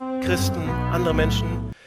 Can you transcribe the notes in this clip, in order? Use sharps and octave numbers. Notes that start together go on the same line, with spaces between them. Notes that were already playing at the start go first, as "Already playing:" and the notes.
Already playing: C4
G1 F#2
B1 B2 B3
B1 A2